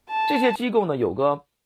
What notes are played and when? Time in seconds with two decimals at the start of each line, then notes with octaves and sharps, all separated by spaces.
0.10 A5